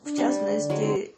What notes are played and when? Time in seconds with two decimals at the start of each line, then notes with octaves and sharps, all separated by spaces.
0.05 D4
0.18 G3
0.49 D3
0.70 F#3 G#3
0.83 C4